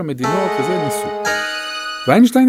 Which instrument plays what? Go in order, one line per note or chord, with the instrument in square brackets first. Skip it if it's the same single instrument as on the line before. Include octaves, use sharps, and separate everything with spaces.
[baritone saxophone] G#3 [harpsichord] A3 [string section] D#5 F#5
[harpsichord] D#4 A#4 G#5 [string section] D#6 F#6